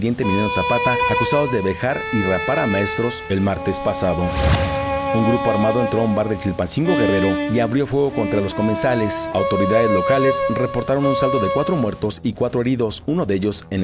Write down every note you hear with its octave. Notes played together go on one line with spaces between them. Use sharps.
B4
A4
C#4
D4
D4
E4
C#5
C#5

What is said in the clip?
Mileno Zapata acusados de vejar y rapar a maestros el martes pasado. Un grupo armado entró a un bar de Chilpancingo Guerrero y abrió fuego contra los comensales. Autoridades locales reportaron un saldo de cuatro muertos y cuatro heridos, uno de ellos en